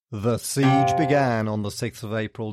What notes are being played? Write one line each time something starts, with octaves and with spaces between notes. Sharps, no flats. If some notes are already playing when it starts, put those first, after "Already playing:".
C3 F3 G#5 D6